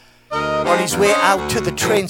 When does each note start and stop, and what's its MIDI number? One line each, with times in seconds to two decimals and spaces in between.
0.32 0.62 38
0.32 0.62 70
0.32 0.62 75
0.63 0.81 53
0.63 0.81 56
0.63 0.81 59
0.63 0.81 60
0.63 0.81 63
0.63 0.81 67
0.90 1.03 40
0.90 1.03 43
0.90 1.03 58
1.06 1.31 61
1.06 1.31 62
1.06 1.31 72
1.06 1.31 75
1.36 1.72 38
1.36 1.72 66
1.81 1.95 45
1.81 1.95 48
1.81 1.95 51
1.81 1.95 52
1.81 1.95 54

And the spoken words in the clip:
on his way out to the train